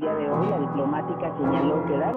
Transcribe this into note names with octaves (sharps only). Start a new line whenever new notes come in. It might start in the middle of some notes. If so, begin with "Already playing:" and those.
Already playing: A1 G#2 A3
E1 E2 B2 F#3
F1 F2 C#3 E3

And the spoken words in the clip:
día de hoy, la diplomática señaló que dar